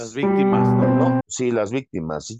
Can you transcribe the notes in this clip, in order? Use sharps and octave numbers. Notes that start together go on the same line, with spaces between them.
G3
B2
C4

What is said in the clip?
Las víctimas, ¿no? No, sí, las víctimas.